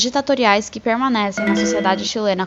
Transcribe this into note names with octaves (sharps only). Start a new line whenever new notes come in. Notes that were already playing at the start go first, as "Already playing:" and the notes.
G#3
E4
B4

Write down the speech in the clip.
ditatoriais que permanecem na sociedade chilena